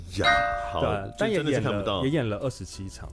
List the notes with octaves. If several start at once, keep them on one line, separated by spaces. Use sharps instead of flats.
D5 F5 D#6 F#6 G6 A#6